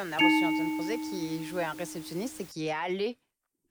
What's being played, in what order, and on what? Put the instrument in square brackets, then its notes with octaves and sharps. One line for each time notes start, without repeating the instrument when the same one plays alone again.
[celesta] D#4 A5 C#7 F7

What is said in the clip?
On a reçu Antoine Crozet qui jouait un réceptionniste et qui est allé